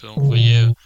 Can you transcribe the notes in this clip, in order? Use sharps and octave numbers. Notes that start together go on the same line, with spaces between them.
C#3
A#2